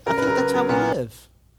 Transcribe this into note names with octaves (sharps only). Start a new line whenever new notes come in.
C#3 A#4
B4
F#3 A#4
C#3
F#3
A#2 B3